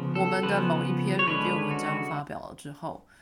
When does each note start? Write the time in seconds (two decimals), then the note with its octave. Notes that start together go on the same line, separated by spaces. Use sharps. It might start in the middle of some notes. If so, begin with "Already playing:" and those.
Already playing: C#3 F3 B3
0.15 A4
0.43 C#3 F3 B3 B4
1.19 C#5
1.27 D3 G#3 C#4 B4
1.71 F#4